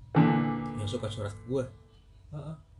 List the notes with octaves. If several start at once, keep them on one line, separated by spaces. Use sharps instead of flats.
A#2 D3 E3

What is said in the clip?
Yang suka curhat ke gua. Heeh.